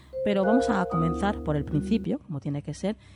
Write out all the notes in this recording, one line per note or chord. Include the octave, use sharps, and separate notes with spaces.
C5
A#4 C5 F5 G#5 F#6
D2 B3 E4 A#4 F#5 D#6
G3 F#4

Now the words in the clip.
Pero vamos a comenzar por el principio, como tiene que ser,